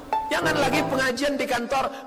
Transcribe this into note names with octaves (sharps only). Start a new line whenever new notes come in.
A5
A1 D#3 E3 G4 B4
F#3
G3 E4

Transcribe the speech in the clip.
Jangan lagi pengajian di kantor.